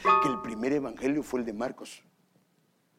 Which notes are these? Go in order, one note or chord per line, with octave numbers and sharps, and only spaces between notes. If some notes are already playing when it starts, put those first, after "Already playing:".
F#4 G4 D#5 A5 D#6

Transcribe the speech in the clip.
que el primer evangelio fue el de Marcos.